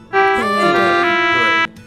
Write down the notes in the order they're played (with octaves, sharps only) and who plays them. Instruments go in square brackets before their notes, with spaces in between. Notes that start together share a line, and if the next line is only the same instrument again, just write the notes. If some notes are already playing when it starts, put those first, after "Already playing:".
[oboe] E4 [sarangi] G4
[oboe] D5
[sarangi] F4
[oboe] G4
E4